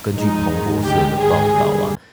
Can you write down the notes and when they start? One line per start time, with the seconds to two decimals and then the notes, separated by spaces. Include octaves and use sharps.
0.16 G2 F3 G#3 D#4
0.50 G#2 D#3 G#3
0.84 D2 D3 G#3 G4
1.17 G#2 D#3 G#3 G#4
1.52 D#2 D3 G3